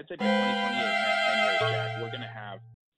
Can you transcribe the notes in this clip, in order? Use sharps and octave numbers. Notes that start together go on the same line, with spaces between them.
G#3 B4 C5 F5 G5
E5
A#2 A4 C#6